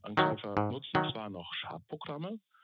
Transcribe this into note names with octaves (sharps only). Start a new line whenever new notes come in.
D#3 F#3
G#2
D#3 F#3